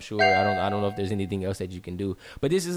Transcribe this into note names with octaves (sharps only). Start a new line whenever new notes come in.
E5 F#5 G6 C7 F7